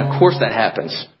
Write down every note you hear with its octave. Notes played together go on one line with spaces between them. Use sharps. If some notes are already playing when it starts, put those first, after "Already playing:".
Already playing: C#3